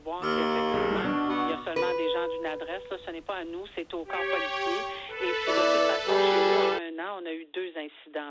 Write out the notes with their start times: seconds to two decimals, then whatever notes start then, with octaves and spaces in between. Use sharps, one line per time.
0.22 D#2 A#3 D6 E6 F6
0.72 B1 G#4
1.04 B2 D4 F#4
1.29 B3 F#4
1.76 B4
4.05 G4 C#5
5.08 A4 B4
5.48 E4 D5
6.07 G3 G#4